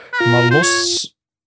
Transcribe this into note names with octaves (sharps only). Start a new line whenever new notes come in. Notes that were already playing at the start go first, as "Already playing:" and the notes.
B4
F4 A#4
C5
C#5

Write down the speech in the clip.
Maar los